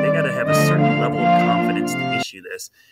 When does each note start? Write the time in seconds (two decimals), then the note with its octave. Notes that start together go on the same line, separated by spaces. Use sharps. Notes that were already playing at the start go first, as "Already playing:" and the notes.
Already playing: D#3 G3 C4 D5
0.47 D3 F3 A3 D#5
0.82 F5
1.16 F3 A#3 D4 F4 F5
1.86 C3 F3 A3 F5